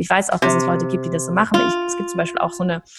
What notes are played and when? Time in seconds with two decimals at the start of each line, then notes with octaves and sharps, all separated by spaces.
0.42 C3
1.54 F4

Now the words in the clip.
Ich weiß auch, dass es Leute gibt, die das so machen. Ich, es gibt zum Beispiel auch so eine,